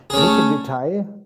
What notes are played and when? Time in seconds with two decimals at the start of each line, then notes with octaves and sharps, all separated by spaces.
0.10 G#4
0.14 C#4
0.17 A3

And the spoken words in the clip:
nicht im Detail,